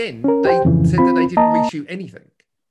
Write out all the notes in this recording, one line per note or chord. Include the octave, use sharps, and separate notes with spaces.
C#4 A#4
G4 C5 G5
F2 G#2 C#3 E3
C4 F4 B5
A#3 D#5 A5 A#5